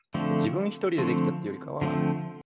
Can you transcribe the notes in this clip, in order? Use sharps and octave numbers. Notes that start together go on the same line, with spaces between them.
D3 F3 A3 C4
D3 F3 A3 C4
D3 F3 A3 C4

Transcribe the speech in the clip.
自分一人でできたっていうよりかは、